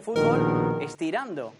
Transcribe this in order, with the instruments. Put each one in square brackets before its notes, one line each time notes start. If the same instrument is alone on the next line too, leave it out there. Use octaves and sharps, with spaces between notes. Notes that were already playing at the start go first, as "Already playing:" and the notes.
[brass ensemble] A#1 B2 D#3 [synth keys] A#4